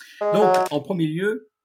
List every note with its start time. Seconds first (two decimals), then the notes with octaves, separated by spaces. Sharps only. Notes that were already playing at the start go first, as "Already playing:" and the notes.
0.21 G#3
0.41 F#3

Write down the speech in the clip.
Donc, en premier lieu,